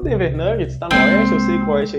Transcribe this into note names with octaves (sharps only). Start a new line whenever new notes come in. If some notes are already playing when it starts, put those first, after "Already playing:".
C2
C2 G#3 A#3 C4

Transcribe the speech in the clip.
Denver Nuggets está no Oeste, eu sei que o Oeste é